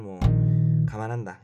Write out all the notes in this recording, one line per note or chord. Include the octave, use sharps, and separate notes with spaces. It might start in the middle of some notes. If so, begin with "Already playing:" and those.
A#1 D#3